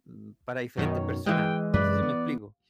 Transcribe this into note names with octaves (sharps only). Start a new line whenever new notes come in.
F#2 B2 D#3 C#5
E3 G#3 D#5 G5
F#2 B4 D5
B3